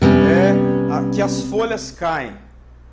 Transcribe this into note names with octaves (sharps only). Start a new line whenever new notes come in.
C3 G3 B3 C#4